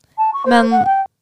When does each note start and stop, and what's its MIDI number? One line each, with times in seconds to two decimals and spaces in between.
0.18 0.30 81
0.34 0.46 85
0.46 0.61 72
0.71 0.82 78
0.85 1.01 79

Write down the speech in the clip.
men